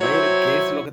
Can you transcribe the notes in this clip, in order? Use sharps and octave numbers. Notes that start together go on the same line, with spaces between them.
F#3 C4 E4 C#5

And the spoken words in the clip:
ver qué es lo que